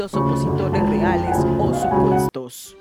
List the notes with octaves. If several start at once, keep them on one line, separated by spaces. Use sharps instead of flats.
D2 C#3 F3 C#6
F#1 F#2 D3 F#3
G#1 G#2 F3 A5
F2 F3
F#5
D2 C#3 F3 G#5
B1 B2 F#3
F5
F#5
C#2 C#3 F#3 G#5
F#5